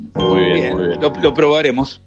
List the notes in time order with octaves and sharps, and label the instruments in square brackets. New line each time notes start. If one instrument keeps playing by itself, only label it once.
[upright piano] E2 G2 F#3 A#4 C6 G7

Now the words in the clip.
Muy bien, Bien, muy bien. Lo, lo probaremos.